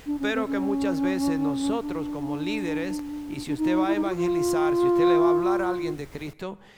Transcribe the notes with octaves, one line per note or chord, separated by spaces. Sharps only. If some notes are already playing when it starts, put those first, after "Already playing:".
D4
C#4
C4
C#4
D4
D4
D#4
E4
D#4
E4
F#4
F4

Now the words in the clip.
pero que muchas veces nosotros como líderes, y si usted va a evangelizar, si usted le va a hablar a alguien de Cristo,